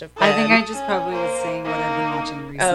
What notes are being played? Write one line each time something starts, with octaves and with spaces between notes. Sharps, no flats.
A4 D#6
C#4
A#3 C5
A#3 D#4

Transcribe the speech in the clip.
have been. I think I just probably was saying what I've been watching recently.